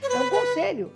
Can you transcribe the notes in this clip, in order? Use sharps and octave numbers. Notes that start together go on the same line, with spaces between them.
C#5
B4
B4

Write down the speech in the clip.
é um conselho.